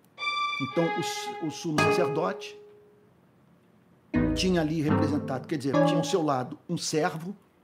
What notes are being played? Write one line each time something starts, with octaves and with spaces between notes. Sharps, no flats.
D6
G#4
G#4
A1 E2 B3 D#4
G2 D3 D#3 G3 A3 C4
E3 D4 C#5 D5 G#5